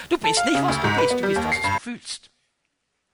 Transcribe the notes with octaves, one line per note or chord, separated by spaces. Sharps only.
A4
F5
C#3
D2
G#2
B4
B3
G3
D#2
C7
G2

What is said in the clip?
Du bist nicht, was du bist. Du bist das, was du fühlst.